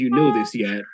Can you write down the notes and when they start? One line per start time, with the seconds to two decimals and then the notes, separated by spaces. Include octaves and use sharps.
0.12 G4
0.17 G#4